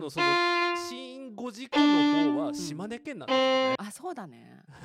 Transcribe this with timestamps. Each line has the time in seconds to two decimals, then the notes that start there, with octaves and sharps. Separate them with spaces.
0.18 F4
1.73 D4
3.29 C4